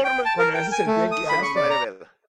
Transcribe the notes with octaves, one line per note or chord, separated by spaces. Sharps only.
G5
A5
A#4
G5
G#5
A3
D#6
B5
C#6
D5
A#5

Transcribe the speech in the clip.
forma Cuando ya se sentía en y casa. se nos muere Bella.